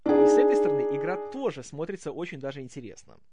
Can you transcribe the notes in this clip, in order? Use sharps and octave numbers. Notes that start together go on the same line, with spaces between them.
D4 D#4 G#4